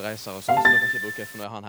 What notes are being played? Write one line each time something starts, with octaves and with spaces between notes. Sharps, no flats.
F5
A5
A6